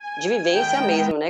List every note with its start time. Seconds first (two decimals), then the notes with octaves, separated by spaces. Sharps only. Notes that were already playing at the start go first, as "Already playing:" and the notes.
Already playing: G#5
0.54 D#3 G#3 B3 G5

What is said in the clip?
de vivência mesmo, né?